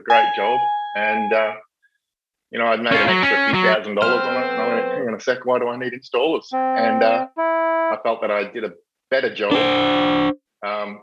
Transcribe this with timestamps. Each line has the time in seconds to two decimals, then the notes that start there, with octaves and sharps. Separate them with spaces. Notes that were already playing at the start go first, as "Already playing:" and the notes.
0.10 G#5
2.92 C#4 F4
3.08 F#3
3.23 C#4
3.54 F#3
4.02 F#3 A3 B3 C4 C5 F6
6.53 C4
7.38 E4
9.51 D4 C5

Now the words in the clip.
great job. And uh, you know, I'd made an extra few thousand dollars on it. And I went, hang on a sec, why do I need installers? And uh, I felt that I did a better job, um,